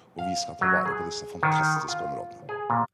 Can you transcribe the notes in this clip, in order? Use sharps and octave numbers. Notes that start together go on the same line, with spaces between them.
F5
F#3
G#4
D#3
F4
G#4
A#2